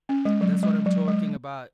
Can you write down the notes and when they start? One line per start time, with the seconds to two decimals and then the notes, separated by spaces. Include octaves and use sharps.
0.09 C#4
0.25 G#3
0.41 F#3
0.63 G#3
0.86 F#3
1.08 G#3